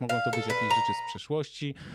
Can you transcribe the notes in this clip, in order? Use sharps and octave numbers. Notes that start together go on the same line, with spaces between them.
F5
A4
B4
A#5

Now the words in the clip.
Mogą to być jakieś rzeczy z przeszłości,